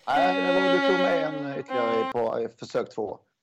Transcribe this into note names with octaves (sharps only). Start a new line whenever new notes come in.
C#4
C4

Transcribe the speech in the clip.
Nej, det var, du tog med en ytterligare på eh, försök två,